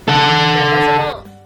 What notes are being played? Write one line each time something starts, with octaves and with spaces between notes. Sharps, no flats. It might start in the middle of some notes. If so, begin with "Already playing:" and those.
A4 F#5